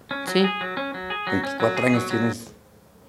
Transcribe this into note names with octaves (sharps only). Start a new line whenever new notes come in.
C#4
F#3
G#4
F#3
C#4
F#3
G#4
F#3
C#4
F#3
G#4
F#3
F#3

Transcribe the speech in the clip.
Sí. 24 años tienes.